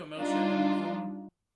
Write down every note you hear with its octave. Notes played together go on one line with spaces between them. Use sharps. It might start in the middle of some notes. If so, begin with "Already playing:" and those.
G3 D4 D#4 F4